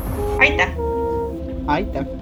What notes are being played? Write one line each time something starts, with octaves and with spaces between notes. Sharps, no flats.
G#4
A#4